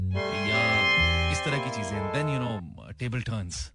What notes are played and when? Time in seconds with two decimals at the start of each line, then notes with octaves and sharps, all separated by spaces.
0.14 G3 A3 G#5 C6
0.52 C4 G4 D5
1.50 A#3 E4
1.92 G#3 A4